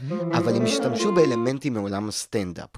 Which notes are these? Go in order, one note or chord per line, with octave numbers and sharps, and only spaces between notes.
F3
E3
E3
F3
G3
A3
C#4
A#3
A3
F4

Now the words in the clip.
אבל הם השתמשו באלמנטים מעולם הסטנדאפ.